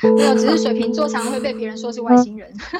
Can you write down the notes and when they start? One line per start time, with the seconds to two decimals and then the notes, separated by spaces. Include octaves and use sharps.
0.03 A3 A4 B4
2.09 B3